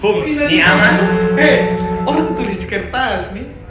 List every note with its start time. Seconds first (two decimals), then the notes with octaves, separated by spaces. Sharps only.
0.65 F3 F#3 A4 C6